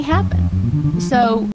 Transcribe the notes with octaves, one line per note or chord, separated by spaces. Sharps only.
F#2
F2
F#2
A#2
D3
D3
F3
G#3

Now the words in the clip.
happen. So